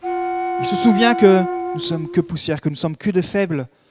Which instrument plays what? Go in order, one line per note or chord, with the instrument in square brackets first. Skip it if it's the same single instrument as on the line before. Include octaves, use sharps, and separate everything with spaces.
[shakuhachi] F4 [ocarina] F#5